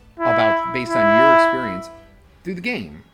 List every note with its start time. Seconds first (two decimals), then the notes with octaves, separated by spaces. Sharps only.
0.20 E4
0.88 E4